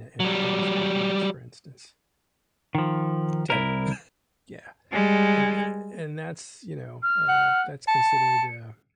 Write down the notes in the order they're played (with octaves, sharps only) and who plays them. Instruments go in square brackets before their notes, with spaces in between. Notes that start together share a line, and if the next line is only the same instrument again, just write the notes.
[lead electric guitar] F#3 G3
[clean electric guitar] D#3 F3
C2 E4 A#4
[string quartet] G3 G#3
[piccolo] F6
[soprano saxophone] F#5
[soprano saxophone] A5 [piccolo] C#7